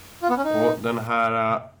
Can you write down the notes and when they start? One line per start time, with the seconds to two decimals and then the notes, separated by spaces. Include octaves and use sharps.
0.23 F4
0.30 B3
0.37 C#4
0.45 D#4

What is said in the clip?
Och den här äh,